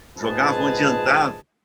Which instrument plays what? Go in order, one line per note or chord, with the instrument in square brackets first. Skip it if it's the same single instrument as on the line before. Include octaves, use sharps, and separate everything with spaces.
[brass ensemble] A#1 G#2 F3 G#4 B4 A5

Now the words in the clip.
jogavam adiantado.